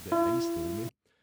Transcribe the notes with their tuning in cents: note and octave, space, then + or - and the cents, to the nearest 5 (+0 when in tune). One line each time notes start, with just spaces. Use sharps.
E4 +40